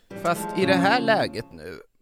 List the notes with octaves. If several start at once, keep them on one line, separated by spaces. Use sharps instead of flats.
E3 G3
F3 G#3
C#3 F3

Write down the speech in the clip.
Fast i det här läget nu,